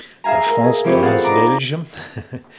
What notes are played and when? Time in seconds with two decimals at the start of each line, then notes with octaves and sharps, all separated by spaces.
0.24 G#4 E5 F5 G#5 A#5
0.46 A#4
0.64 G#4
0.84 E3 F3 C4 G4 C#5
1.02 B3 G#4 A4 F5 F#5
1.24 D4 D#4 A#5 D6